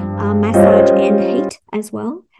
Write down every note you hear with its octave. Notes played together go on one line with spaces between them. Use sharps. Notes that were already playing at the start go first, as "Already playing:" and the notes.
Already playing: G2 F3 C4
G3 C#4 F4 C5 D#5